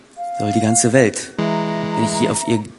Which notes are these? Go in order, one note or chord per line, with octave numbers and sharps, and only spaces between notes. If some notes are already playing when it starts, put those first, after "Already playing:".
F5
E3 G#3 E5 A#5